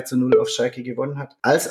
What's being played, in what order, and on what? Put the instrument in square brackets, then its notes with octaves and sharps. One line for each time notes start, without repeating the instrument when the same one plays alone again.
[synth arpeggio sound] A4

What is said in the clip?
zu 0 auf Schalke gewonnen hat, als